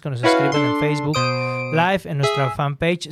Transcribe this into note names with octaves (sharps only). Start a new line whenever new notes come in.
C#4 E4 F#4 B4 F5
D4 A4 C6
B2 C5 D#6 D7
G#4 E5